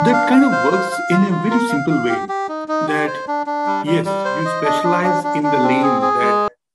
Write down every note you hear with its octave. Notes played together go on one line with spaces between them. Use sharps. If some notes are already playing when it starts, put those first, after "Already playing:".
Already playing: D4
F5
F5
C5
F5
F5
F4
F4
A#4
F5
F5
G4
G4
D#4
D#4
G4
C5
D4
D4
G3
G3
G3
C5
D#5
D4
D4
D4
D4
D4
C4
G#4
G#4
G#3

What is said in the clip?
That kind of works in a very simple way that, yes, you specialize in the lane that